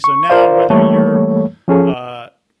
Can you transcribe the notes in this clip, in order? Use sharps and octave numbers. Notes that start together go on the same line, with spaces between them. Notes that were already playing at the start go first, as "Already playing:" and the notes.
C#6
F4 A#4 C5 D5 F5
E3 G3 A3 A#3 A4 C#5
F3 C#4 G#4 A4